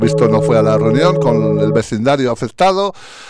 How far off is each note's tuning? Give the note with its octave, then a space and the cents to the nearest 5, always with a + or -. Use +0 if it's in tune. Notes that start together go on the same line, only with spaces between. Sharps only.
D#3 +5 G#4 +45 C#5 +0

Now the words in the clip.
visto no fue a la reunión con el vecindario afectado,